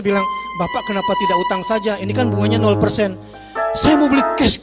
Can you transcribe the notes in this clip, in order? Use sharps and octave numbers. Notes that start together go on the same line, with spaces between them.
C6
B5
G#2
G5
A4 D5 E5 G#5
D4 F4 G#4
D#4 A4 E5 G#5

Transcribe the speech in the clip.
bilang, Bapak kenapa tidak utang saja? Ini kan bunganya 0%. Saya mau beli cash